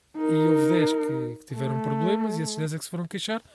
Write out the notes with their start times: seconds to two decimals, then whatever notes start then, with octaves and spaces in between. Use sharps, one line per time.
0.17 D#4 A#4
1.54 A3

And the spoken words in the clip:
e houve 10 que, que tiveram problemas e esses 10 é que se foram queixar,